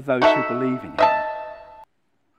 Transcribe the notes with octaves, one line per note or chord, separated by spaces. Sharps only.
D#4 F#4 A4 E5
D#5 E5 A5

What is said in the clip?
those who believe in Him.